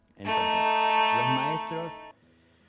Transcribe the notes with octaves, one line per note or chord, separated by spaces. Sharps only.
A3 D#4